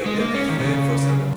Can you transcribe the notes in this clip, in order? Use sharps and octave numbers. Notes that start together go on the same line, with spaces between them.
G#3
A#3
C#4
D#3
C3
C#3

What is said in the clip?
ovviamente, forse l'abbiamo